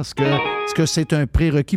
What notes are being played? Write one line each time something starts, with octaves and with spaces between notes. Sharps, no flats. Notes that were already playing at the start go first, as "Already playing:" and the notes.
A4
D#4
F#4
A#4
G#4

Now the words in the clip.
Est-ce que c'est un prérequis?